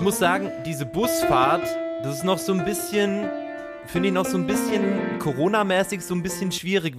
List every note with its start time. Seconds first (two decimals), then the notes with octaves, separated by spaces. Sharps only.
0.01 A3
0.12 A#3
0.23 C4
0.34 D4
0.45 E4
1.04 E4
1.22 F4
1.42 F4
1.62 E4
2.20 E4
2.39 E4
2.59 F4
2.79 F4
2.93 E4
3.07 E4
3.23 D4
3.95 C4
4.25 C4
4.49 C4
4.54 A#3
4.69 A3
4.82 G3
4.97 F3
6.29 F3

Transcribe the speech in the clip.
muss sagen, diese Busfahrt, das ist noch so ein bisschen, finde ich noch so ein bisschen Corona-mäßig so ein bisschen schwierig,